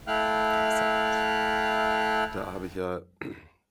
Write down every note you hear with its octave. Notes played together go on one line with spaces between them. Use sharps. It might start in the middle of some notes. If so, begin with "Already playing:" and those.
A3 E4 F5 G5 F6 F#6